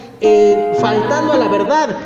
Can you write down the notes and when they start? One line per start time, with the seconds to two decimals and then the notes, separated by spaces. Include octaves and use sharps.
0.24 D#4 F5
0.52 G#3
0.78 B2
0.96 A#5
1.05 B3 B5
1.33 D#4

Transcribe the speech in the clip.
eh, faltando a la verdad.